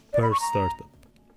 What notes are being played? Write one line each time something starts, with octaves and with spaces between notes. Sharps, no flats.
D5
B5
C#6
A#5